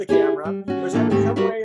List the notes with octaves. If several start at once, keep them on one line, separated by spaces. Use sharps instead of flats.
E4 G4 G#4 C#5
G3
C#4 F#4
A2 E3 A#3 D4 F4 A4
D2 G#2 D#3 A3 C4 G4
G3 F#4 G4 A#4 B4 E5